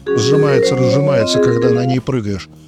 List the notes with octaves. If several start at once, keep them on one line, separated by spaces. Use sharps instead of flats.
F#3 C#4 F#4 G#4
G#4
G#4
A#4
F#3 C#4 F#4 C5
C#5
C4 F4 D#5
G#4
A#4
G#4
F4 F5